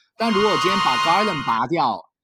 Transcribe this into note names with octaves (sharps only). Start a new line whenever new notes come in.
A#5 C6 C#6 D#6 F6 F#6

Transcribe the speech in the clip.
但如果今天把 Garland 拔掉，